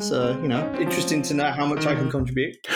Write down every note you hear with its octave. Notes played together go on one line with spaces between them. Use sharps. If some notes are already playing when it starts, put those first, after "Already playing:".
Already playing: G#3
C4
D#4
C#4
C4
F3
D#3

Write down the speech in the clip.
So you know, interesting to know how much I can contribute.